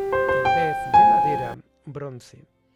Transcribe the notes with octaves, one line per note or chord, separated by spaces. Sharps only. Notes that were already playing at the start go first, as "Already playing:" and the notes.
Already playing: G4
C5
C5
G5
G#5